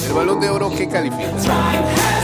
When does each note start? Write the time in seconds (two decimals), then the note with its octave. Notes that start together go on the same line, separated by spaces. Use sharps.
0.10 D#2
0.30 D#3
0.51 C3
0.71 D#3
0.91 B2
1.12 E4
1.32 G3
1.53 B2
1.73 D#4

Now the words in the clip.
El balón de oro, ¿qué califica?